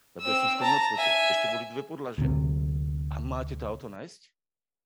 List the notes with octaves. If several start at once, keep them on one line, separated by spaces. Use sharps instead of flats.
C4 E6
A5 A#5
E5 G#5
D2 C3